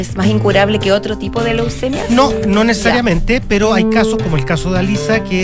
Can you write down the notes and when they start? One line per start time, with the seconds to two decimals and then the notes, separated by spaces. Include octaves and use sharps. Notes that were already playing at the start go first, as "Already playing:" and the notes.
0.22 A2
0.51 C3
1.36 D3
1.93 G3
2.12 A3
2.30 G3
3.62 A3
4.19 C3
4.75 C3
4.95 D3
5.13 G3